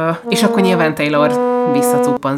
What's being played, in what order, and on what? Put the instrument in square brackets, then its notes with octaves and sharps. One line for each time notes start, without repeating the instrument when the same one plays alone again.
[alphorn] A#3
B3